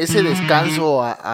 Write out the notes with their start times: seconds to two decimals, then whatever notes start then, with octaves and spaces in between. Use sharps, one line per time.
0.10 E3
0.32 F#3
0.42 D#3
0.53 D3
0.65 D#3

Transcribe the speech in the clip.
ese descanso a,